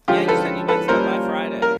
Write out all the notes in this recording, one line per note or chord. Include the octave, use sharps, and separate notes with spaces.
D3 F3 G#3 C#4 F4 G4
A4 B4
A4 B4
G3 A#3 C#4 F4 A#4 C5
A#4